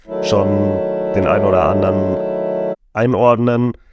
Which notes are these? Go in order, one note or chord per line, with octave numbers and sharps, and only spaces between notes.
D#3 F#3 A3 E4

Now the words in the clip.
schon den einen oder anderen einordnen.